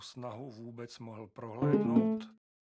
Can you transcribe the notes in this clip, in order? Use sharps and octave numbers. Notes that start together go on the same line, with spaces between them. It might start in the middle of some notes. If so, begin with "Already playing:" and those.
D3
G#3
A#2
A3